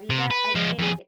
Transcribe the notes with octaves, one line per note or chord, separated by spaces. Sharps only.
C3
B4
F3 G#3
F2 G#4